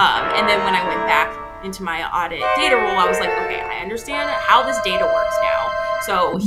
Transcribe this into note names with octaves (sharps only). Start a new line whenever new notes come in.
A1 D#2 E5
A#5
A3 D4 E4
C5 D#5 F#5 D6
F#4
A4 A#4 C5 D#5
F4 F#4 A4 A5
D#5 E5 C6 G6 C7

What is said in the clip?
Um, and then when I went back into my audit data role, I was like, okay, I understand how this data works now. So mm-hmm.